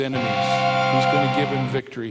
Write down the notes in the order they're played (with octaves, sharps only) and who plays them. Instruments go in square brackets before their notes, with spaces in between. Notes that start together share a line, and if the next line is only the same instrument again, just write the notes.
[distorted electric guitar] C2 F#4 [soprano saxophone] C4 [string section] F5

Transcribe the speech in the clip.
enemies, he's going to give him victory,